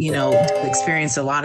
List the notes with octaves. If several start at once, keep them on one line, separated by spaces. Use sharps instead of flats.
E4
D3
D#3
G#3
C4